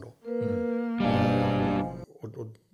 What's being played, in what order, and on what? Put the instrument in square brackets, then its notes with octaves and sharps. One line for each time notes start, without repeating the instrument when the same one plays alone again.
[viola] A#3 [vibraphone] A#4 B4
[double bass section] F#1 B2 F3 [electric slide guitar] G3 D4 [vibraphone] D#5 F5 G#5